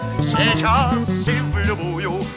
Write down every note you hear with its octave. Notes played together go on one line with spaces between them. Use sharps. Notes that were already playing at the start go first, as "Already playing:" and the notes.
D3
D3
D#3
E2
A#3
F#3
D3
E2